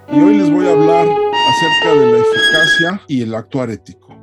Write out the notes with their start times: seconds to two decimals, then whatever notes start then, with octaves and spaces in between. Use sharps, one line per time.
0.10 D4
0.62 G#4
1.35 A#5
1.85 A4
2.34 G#6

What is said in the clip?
Y hoy les voy a hablar acerca de la eficacia y el actuar ético.